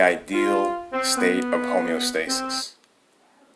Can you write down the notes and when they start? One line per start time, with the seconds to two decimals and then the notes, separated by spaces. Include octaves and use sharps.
0.33 F4
0.92 C4
1.17 B3
2.28 C4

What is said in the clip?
ideal state of homeostasis.